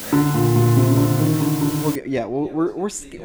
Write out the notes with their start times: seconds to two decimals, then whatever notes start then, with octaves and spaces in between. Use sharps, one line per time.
0.13 D3
0.34 A#2
0.56 A#2
0.76 C3
0.90 C3
0.97 D3
1.19 D#3
1.40 D3
1.61 D3